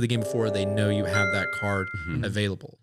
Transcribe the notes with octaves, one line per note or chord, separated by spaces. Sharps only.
C3 G#4 D5
F6 C7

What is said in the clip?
the game before they know you have that card available.